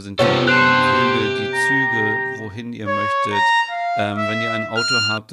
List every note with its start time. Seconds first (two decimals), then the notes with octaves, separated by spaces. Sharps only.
0.19 C3 B3 C#4 F4 A4 C#5
0.47 G4 C5 A5 F#6
1.53 A#5
2.87 C#5
3.32 A#5
3.71 F5
4.18 E5
4.77 F6